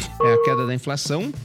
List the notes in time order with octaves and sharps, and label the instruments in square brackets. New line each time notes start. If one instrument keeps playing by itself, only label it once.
[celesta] A#4 C#6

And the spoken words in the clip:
é a queda da inflação.